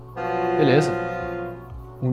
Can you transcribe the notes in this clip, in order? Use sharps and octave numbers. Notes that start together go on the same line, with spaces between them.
F3 F#3 B3 F4 F#4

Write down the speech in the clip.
Beleza. Um